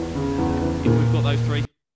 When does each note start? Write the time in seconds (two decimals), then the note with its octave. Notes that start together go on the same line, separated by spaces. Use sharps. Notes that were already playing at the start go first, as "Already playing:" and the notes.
Already playing: E2
0.15 C#3
0.38 E2
0.62 E3
0.86 A#2